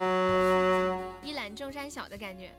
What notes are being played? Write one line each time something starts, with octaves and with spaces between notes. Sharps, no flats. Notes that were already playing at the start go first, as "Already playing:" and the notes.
Already playing: F#3